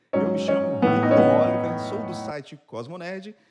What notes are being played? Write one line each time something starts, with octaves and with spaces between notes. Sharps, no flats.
G#2 F#3 C#4
C#4
A2 E3 B3
D#4
C#4
B3